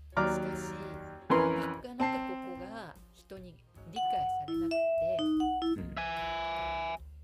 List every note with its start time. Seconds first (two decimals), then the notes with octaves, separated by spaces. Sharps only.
0.17 D#2 F#3 D5 A#5 D6 F6
1.30 F2 E3 C#4 A#4 B4 C6
2.00 C4 A5 C7
3.96 F#5
4.48 E4
4.71 E5
5.19 D#4
5.40 F#5
5.62 E4
5.97 E5 G#5